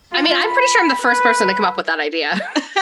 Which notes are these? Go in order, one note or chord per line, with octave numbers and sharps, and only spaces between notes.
F4
B5
B4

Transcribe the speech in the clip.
I mean, I'm pretty sure I'm the first person to come up with that idea.